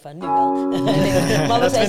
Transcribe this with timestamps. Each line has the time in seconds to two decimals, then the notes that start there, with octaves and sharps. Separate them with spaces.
0.21 F#2 C#4 E4 G#5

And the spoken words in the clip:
van, nu wel. Nee, maar we zijn